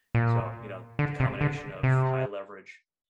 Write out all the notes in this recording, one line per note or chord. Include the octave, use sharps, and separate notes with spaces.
A#2
D3
C3
D3
C3